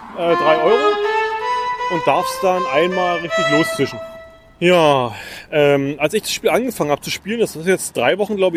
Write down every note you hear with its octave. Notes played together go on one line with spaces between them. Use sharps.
F4
G#4
A4
B4
B4
C5
C5
D5
E5